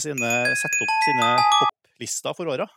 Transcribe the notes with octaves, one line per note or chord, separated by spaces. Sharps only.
D#7
D#7
G#6
D#7
A5
B6
D#6
G#5
D6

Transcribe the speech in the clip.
sine, sette opp sine topplister for åra.